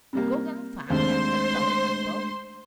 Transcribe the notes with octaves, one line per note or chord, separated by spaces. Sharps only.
C3 G3 A#3
D#2 C3 G#3 A3 D4 C5 C6